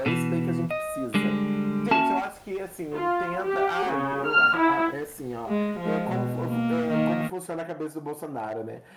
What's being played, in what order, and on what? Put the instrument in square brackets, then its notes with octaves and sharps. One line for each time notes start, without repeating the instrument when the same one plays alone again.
[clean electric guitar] B2 E3
D#5
D3 G3 G#3
A#3 C#4 F#4 E5 G#5 A5
[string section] F4
G4
C#3
F6
E4
[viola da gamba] G#3
F3 G#3
B2
A#3
D#3 A#3 D#4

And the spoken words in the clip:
É isso daí que a gente precisa. Gente, eu acho que assim, ele tenta. Ai, eu. ah, É assim, ó. É como, é como funciona a cabeça do Bolsonaro, né?